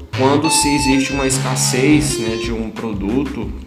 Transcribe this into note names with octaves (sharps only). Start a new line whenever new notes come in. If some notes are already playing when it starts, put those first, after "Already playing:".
A2
A5
C5
C#2
F4